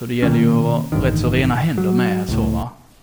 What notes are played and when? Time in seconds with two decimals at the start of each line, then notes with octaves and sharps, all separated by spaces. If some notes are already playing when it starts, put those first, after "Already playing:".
0.22 B2 D#3 A#3 C#4
0.92 A1 G2 D3 D#3
1.78 F#3
2.28 C#2 A2